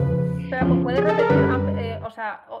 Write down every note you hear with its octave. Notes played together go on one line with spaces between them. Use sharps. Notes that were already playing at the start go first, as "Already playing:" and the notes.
Already playing: E2 C#3 F3 B4
E2 C#3 F3
G#4
A4
A#4
F#2 D3 G3 B4